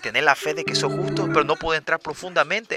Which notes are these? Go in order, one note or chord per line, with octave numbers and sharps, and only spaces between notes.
G4
D3 G#3 E5
E4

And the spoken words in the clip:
la fe de que sos justo, pero no puede entrar profundamente.